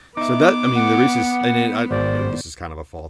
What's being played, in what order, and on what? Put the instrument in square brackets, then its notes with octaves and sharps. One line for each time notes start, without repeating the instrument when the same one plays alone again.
[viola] B3 [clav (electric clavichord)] D#4 E5 [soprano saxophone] D6
[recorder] F#5
[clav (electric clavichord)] G#1 [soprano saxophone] C5 [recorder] D5